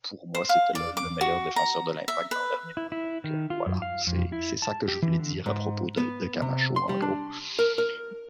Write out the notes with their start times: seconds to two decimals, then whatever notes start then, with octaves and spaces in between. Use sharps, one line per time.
0.35 C5
0.49 F5
0.75 D5
0.97 D6
1.21 F#4
1.56 A#5
2.08 E5
2.31 B4
2.77 E4
2.92 E4
3.24 D#3
3.50 F4
3.66 F#2
3.82 F5
4.07 F2
4.32 E4
4.62 A5
4.88 G4
5.02 E3
5.19 D3
5.46 G#2
5.98 B3
6.42 C3
6.76 C6
6.89 G3
7.02 D4
7.59 A#4
7.78 A#4